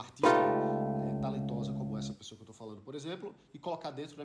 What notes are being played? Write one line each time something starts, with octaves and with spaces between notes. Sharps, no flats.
C#2 A3 D#4 F4 G4 B4